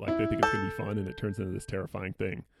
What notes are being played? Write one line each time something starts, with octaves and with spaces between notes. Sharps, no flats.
E4
A4 G6